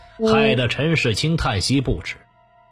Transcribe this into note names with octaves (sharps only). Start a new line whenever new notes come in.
A3